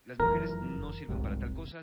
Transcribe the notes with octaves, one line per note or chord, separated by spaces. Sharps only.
F1 F#2 E3 A#4
F1 C2 G#2